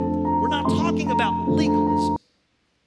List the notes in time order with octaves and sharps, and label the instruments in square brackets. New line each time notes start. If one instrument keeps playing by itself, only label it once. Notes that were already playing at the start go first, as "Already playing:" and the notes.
Already playing: [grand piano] F2 D3 A3 C4 A5
A#5
F2 D3 A3 C4 C6
A#5
F2 D3 A3 C4
A#5
A#5